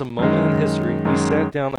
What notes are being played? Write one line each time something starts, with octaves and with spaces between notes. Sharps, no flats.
F#2 D#3 G#3
F#2 D#3 G#3